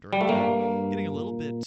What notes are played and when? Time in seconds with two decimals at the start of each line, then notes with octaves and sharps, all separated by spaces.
0.13 G3
0.21 A3
0.29 G2 A#3
1.11 A#2